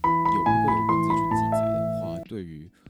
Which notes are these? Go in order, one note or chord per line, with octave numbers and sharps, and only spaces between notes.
E3 B5
B5
A2 G#5
B5
E3 C6
B5
A2 A5
E5
E3